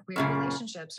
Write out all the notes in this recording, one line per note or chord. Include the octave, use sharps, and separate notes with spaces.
F#2 A#2 C#3